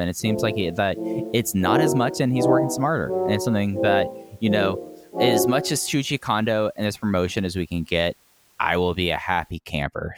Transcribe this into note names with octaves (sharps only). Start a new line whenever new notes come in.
C#2 C#3 F3 A3
A2 F3 A3
F#2 D#3 F#3 B3 E4
E3 G3 B3 D#4
G2 D3 F#3
A2 E3 G3 C4
D#2 D3 F3
F3 G#3 C#4 F#4